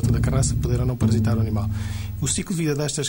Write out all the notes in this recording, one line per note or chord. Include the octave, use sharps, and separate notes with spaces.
A1 D2 A#2
E1 G#2 A3